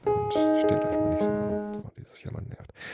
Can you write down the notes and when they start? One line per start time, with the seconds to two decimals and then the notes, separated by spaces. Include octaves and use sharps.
0.06 G#4
0.35 D#4
0.64 G#4
0.92 D#4
1.20 G#3
1.49 G#3